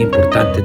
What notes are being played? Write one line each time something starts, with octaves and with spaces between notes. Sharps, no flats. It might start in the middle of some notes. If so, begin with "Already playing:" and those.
Already playing: A#4
C#5
D#5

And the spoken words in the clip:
importantes